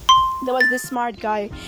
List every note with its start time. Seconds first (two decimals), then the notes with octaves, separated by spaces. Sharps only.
0.09 C6
0.61 A6